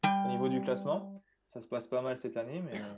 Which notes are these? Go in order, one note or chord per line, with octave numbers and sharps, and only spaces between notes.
G3 G5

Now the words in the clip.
au niveau du classement. Ça se passe pas mal cette année, mais,